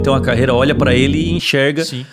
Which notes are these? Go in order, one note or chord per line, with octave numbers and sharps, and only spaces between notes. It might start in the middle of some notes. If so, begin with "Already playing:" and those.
Already playing: F#1 F2 C3 G#4 A#4
F#1 F2 D3 F#3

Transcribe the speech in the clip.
tem uma carreira, olha para ele e enxerga sim.